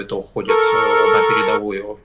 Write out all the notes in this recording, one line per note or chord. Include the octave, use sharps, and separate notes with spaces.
A4 A#4 C#6